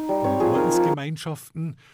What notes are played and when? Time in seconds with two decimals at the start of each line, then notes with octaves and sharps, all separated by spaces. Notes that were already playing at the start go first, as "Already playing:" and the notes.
Already playing: D#4
0.09 G3
0.24 C4 C#5
0.40 F3 G#4
0.56 D#4 A#4
0.72 F3